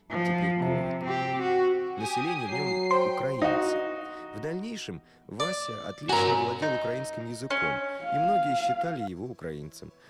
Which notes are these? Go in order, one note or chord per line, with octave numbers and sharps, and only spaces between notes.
F3
C3
C4 G4
F#4
G4 G#5 D#6
F#3 C7
C5 G5 C6
D#4 F#4
D5
F#4 A#4 G#5 A#5
D#4
C#4
F5